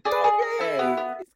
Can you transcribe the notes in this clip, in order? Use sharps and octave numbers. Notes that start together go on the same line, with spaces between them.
G#4 D5
G#4
G#4
E4
B3
B3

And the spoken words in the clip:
Talvez!